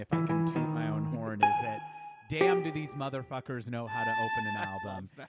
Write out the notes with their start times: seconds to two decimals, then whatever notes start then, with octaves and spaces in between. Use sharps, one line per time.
0.13 E3
0.29 E3
0.56 D#3
1.43 G#5
2.41 G4
3.90 A5